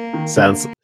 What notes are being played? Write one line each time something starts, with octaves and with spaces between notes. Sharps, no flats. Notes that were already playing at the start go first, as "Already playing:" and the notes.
Already playing: A#3
D#3
D3 A#3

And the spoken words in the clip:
Sounds